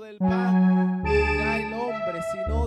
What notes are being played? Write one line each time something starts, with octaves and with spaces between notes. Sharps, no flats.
F#3 G#5
D2 G#4 A5 D7 E7
E5
D2